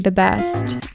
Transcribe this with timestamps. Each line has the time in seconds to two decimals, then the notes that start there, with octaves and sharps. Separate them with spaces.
0.23 B6
0.39 F4
0.54 A1
0.65 B2